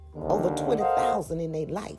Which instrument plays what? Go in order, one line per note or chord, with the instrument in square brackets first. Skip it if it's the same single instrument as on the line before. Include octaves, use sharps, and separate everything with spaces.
[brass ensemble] D#2 D3
A4 A#4 C5 D#5 F5 F#5